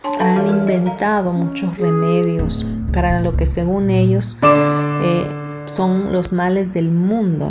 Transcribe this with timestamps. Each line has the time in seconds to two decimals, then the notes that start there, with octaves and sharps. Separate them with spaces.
0.04 D4 C#5 G#5 A5 C6
0.19 A4 B4 E5 F5 A5
0.36 E3 G3 F#4 E5 F5
0.49 G4 A#4
0.67 D#5
0.86 F5 A#5
1.35 C#4
1.78 G#4
2.39 D1
2.88 C#2
3.10 A#2
3.33 C#2
3.80 A#2
4.42 D3 D5 D6 E7